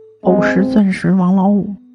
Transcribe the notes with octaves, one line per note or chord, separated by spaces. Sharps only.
G#3 C4